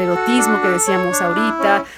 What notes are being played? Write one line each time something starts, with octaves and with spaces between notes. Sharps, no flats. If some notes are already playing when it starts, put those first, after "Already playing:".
Already playing: A4
F#4
D4
A4
C#5
D4
E4
C#4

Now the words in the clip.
erotismo que decíamos ahorita,